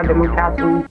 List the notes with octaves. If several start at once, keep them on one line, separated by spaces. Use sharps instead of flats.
C2
A#1
C#4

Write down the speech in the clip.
Abbiamo creato un